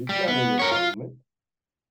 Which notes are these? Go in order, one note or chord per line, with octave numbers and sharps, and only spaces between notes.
G3
B3
A#4 C#5
F4